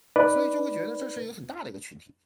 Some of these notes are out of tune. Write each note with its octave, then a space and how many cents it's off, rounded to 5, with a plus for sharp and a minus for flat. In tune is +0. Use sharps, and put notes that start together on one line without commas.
D#4 +0 B4 +0 D5 +0